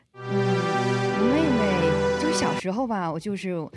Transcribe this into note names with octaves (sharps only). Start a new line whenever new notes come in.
B2 G3 G4
E2 D3 G3 B4
B2 G3 B4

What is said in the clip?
嗯，我妹妹就是小时候吧，我就是